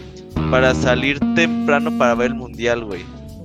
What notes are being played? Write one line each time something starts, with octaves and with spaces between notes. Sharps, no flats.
D#2
A#3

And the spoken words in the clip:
para salir temprano para ver el mundial, güey.